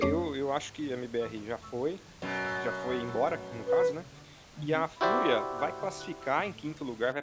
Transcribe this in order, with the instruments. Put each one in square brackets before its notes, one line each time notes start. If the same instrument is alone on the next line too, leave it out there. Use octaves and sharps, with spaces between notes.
[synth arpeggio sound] F2 A3 C#4 C#5 D6 C7
[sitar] F#2 B2
[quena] B4
[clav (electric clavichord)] E4 F#4 G4 C5 D5 E5